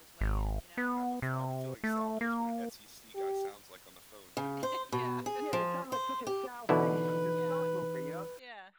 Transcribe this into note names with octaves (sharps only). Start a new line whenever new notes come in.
G#1
B3
C3
A3
A#3
G4
C#3
C5
B2
G#4
F3
C5
G4
B2 D3 E3 D#4 E4 B4